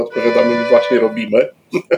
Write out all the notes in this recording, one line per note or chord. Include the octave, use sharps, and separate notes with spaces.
B4 D5